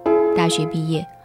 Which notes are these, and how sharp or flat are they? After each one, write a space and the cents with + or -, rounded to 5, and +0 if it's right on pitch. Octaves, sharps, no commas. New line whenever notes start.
E4 +35 G#4 +35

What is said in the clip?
大学毕业，